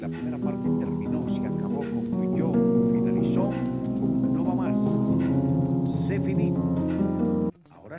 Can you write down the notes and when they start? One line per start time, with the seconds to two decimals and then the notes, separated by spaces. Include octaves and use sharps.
0.01 E2
0.21 B2
0.42 G3
0.64 E2
0.84 E2
1.06 B2
1.27 G3
1.48 E2
1.70 A#3
1.91 A#2
2.12 F#3
2.33 C2
2.53 A#3
2.75 A#2
2.96 F#3
3.17 C2
3.38 C4
3.60 B2
3.81 G#3
4.02 C2
4.23 C4
4.45 B2
4.66 G#3
4.86 C2
5.08 F2
5.28 C#3
5.49 F3
5.70 F2
5.92 F2
6.14 C#3
6.35 F3
6.55 F2
6.76 D#4
6.98 G3
7.19 A#3